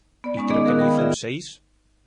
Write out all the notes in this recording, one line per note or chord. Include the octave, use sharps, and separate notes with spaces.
B3 D5
G#3 B3 C#4 D#4
D#3 B3 G#4 D#5 D6
G#4 A#4 F5 D#6 F#6
A#4 G5 B5
F4 G#4 D5 E5